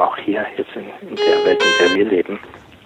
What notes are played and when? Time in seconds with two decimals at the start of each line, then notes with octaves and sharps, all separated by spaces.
1.17 G#4
1.60 C5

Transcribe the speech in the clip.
auch hier, jetzt in, in der Welt, in der wir leben,